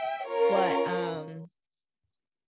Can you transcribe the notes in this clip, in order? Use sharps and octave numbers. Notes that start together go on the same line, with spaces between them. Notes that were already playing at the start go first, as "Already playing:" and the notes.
Already playing: E5 G5
C#4 F4 A#4 C#5